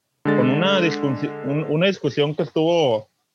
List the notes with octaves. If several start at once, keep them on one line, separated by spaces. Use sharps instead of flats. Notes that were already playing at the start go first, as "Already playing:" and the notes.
D3 G#3 A6